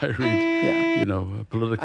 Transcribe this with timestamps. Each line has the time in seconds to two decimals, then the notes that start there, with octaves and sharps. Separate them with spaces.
0.20 E4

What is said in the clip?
I read, yeah. you know, political.